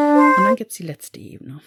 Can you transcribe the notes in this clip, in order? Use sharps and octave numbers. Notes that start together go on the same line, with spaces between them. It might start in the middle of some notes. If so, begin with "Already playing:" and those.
Already playing: D4
C5